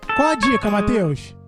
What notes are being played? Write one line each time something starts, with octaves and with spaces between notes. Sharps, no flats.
A4
C#5
G#3